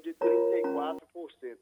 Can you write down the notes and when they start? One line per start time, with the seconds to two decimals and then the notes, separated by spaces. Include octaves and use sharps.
0.21 F4 A#4 C#5 A#5
0.64 C#4 A#5